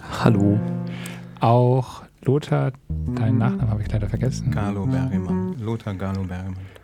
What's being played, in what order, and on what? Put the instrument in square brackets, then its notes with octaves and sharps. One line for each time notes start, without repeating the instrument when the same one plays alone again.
[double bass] B2 F3
[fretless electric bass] D#2
B2
C3
G3
C2
D1
A1
D2
G2
C3
F#3
F#3